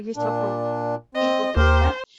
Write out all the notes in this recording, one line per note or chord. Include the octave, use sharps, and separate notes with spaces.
A#2 D4
C4 D#5
D#2 G4 A#4 C5